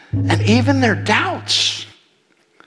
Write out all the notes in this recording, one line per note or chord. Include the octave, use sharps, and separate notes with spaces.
G#2 C4 C#4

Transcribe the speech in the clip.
and even their doubts.